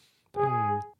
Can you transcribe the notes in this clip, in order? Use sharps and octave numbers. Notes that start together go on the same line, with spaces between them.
G#4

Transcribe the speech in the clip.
对，嗯，